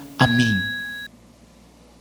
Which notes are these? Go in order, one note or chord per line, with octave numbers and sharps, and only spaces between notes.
G#6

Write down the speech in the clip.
a mim.